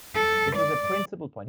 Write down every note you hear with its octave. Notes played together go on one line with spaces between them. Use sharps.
A4
D5